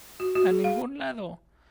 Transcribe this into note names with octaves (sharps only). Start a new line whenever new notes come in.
F#4
F#4
G#4
F5